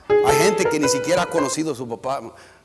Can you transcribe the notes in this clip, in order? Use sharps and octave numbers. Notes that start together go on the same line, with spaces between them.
G#4
A4
A#4
B4
C5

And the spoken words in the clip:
Hay gente que ni siquiera ha conocido a su papá.